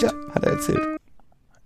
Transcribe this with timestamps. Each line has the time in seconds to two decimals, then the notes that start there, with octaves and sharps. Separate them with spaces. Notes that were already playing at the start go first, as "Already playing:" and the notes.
Already playing: D4
0.47 D4
0.76 D#4